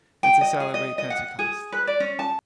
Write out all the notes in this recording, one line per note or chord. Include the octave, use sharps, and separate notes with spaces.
G5
D#5
G#4
D#5
D#5
F#5
G#4
B4
D5
C#4
A5